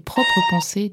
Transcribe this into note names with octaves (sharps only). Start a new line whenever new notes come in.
A#5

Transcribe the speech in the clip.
propres pensées,